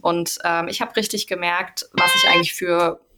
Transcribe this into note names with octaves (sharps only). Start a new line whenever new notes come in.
C5